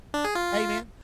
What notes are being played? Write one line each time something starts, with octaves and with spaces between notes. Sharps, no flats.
D4
G#4
F4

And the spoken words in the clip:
Amen.